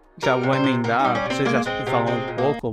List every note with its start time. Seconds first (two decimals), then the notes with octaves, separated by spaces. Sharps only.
0.22 G3 A#4
0.43 C3
0.53 C5
0.64 C3
0.84 C3 A#4
1.00 G3 D#4
1.15 C#4
1.26 C3 C4
1.45 G#3 A#3
1.66 G#3 C4
1.87 C3 C4
2.07 G#3 C4
2.28 A#2
2.38 A#3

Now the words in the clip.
já vou emendar, você já falou um pouco,